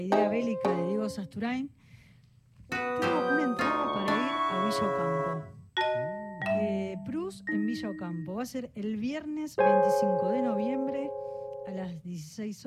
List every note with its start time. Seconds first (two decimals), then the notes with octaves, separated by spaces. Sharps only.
0.12 D#4 G#4 C5 E5
0.65 C#3
2.72 B3 F#4 B4 D#6
3.02 F3 F#3 G4 G6
3.59 D2 D#4 F4 C#6
4.08 D4 E4 F#4 E5
4.49 C#3
5.77 F#4 D#5 A5 A#6
6.42 G3 E5
7.47 D#4 A#6
9.58 G#4 C5 C#5 G#5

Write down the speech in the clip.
idea bélica de Diego Sasturain. Tengo una entrada para ir a Villa Mm-hmm. Eh, Prus en Villa Ocampo. Va a ser el viernes 25 de noviembre a las 16